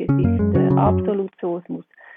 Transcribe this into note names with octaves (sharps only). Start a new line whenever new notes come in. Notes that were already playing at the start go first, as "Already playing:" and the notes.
C#3 C#4
F#2 A#3
F#2 G#3
C#3 F#3
C#3
F#2 F#3